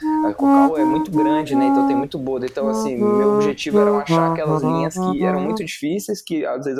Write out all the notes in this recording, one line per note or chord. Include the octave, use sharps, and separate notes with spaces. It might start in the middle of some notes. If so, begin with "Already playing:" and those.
D#4
C#4
D#4
D#4
C#4
A3
G#3
G#3
E3
D#3
D#3
E3
F#3
F#3
A3